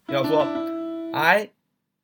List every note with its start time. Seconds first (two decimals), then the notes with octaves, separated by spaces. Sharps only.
0.09 E4
0.24 D4
0.40 E4
0.55 E4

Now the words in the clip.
你要说，I